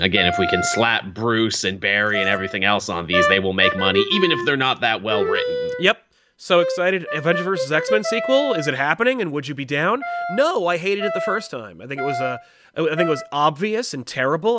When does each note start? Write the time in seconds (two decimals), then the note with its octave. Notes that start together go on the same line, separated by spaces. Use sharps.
0.17 F5
2.14 E5
3.13 D5
3.62 D5
3.78 B4
3.94 G4
4.11 F4
5.10 A4
5.17 G4
5.25 A4
5.35 B4
6.58 C5
7.07 D5
7.31 D5
7.55 C5
7.73 B4
7.88 C5
8.05 E5
10.02 F5
11.00 E5
11.98 F5
12.97 E5